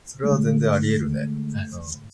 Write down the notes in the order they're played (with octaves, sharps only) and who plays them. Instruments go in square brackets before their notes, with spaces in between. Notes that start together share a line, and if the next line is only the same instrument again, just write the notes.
[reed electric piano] D3 G#3 A3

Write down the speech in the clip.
それは全然あり得るね。はいうん。